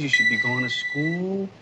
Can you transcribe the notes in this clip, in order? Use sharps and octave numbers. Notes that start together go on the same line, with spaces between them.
B6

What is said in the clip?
You should be going to school.